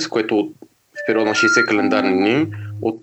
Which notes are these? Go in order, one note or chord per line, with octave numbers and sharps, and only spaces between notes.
D5
F6
C4
G#2